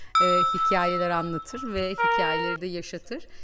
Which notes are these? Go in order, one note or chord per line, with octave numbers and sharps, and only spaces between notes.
E6
A#4